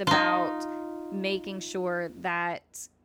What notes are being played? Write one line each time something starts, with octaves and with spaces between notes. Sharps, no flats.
D#4 F4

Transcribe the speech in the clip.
about making sure that